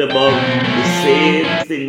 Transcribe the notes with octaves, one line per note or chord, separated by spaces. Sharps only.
G5
B2 C4
A3 C#4
F3
C#4 E4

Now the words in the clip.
about the same thing